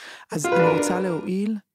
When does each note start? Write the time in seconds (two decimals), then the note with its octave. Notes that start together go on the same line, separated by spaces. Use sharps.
0.44 F4
0.52 B4
0.59 D4
0.67 A#4